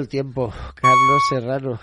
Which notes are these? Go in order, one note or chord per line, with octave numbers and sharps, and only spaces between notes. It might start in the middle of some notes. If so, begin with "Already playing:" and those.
C#6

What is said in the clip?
el tiempo. Carlos Serrano,